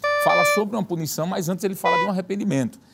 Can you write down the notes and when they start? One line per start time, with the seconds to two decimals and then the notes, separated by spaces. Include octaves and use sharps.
0.04 D5
0.29 D5
1.85 B4